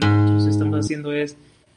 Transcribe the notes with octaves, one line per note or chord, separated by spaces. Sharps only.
G#2